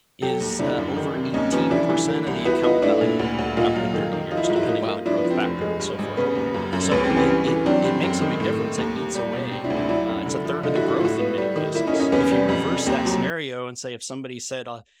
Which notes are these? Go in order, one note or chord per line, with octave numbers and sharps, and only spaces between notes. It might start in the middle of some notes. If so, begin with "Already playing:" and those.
F#3 G4 A4
D#2
D3 D4 E4
F#2
D#3
C3
D#2 C#4 D#4
F3 B3 C#4
E3 D4 E4
E3
A#3
C2
B3 E4 F#4
B3 D#4 F4
A3 D4 E4
A#2
D2
D2
A#2 D#4 F4
F#3
D#3
D#3
F3 D#4 F4
E4
D#4 F4
G#2
E4 F#4
A#3 D#4 F4
A#3
F3 D4 E4
B3
F3
C4
F1
G#3
G2
G#1
C#3 B3 C#4
D#2
F#2
F#2
C#2 B3
C#4
C4
E3
B3 C#4
G2
E3
F#3 C4 D4
G2 C4
F#2 C4
D#3
A2
A#3
D#2
D#2
G3
B2
C3 C4
D4 E4
D2
D4 E4
F#3 D4 E4
F#2
D3
F3
D3 D#4 F4
E4 F#4
D3
F#4
F4
A2 E4 F#4
B3
G3
D#3
A#3 E4
C#4 D#4
A#3
C#4 D#4
E2 B3 C#4
G3
F2
C3
D#2 C4
F#3